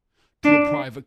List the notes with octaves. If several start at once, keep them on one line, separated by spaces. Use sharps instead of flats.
D4